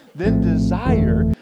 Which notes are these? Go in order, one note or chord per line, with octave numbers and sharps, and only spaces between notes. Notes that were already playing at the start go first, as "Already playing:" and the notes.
A#1 A2 F3 A3 C4
G1 F2 E3 A3